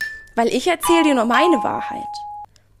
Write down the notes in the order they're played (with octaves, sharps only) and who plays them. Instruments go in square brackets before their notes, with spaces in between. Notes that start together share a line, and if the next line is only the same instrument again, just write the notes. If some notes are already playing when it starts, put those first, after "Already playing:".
[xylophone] A6
G#5 B5 D6
[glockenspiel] G#5 [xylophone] C6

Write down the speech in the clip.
Weil ich erzähle dir nur meine Wahrheit.